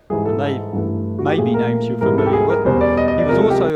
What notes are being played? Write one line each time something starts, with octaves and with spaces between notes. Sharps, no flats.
G#2 E3 G3 G#4
A4
G2 E3 A3
F#4
G4
A#2 F3 A3 G#4
A#4
G#2 E3 G3 A#4
A4
G4
G#4
A#4
E2 B2 G3 C5
D5
D#5
D#5
D5
C3 F3 G#3 A#4
A4
G4